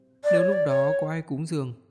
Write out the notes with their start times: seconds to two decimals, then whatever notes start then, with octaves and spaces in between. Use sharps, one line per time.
0.24 D5
0.37 C#5
0.53 D5
0.68 C#5